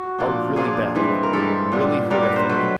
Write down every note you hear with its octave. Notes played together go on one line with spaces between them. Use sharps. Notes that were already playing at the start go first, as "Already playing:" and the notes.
Already playing: F#4
A#2 F3 A#3 D4
A#2 F3 A#3 D4 G#4
G2 E3 G#3 C4
A#4
G2 E3 G#3 C4 A4
A#2 G3 B3 D4
A#2 G3 B3 D4 A#4
B4
C5
B2 F#3 A3 B4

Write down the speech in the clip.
are really bad, really horrific.